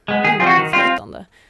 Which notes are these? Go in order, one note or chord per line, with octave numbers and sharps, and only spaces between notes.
G#3 B3
D#3 G#4
G3 C4 F4
F#4
D#3
G3 C4 F4